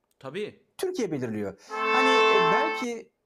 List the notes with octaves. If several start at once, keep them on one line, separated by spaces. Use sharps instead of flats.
A3 C4 A4